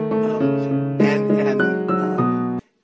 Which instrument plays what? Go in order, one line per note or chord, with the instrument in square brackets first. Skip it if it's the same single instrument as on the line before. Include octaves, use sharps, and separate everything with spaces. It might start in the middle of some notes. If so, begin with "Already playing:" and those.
Already playing: [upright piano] D#3 A3
A3
C#3
C#3
G#3
G#3
F#3 F#6
F#3 E6
B2 D#6